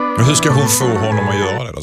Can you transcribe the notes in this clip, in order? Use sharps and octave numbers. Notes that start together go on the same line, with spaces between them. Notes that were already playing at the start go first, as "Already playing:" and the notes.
Already playing: B3 D4
E3
A2 A3 C#4
C#4
B3
F#3 A3 C#4
A3 C#4
A2 G#4 B4
F#3 A4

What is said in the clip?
Men hur ska hon få honom att göra det då?